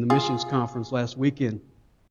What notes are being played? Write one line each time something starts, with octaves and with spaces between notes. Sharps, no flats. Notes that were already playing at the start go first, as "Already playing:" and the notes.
F4 G#4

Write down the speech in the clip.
the missions conference last weekend,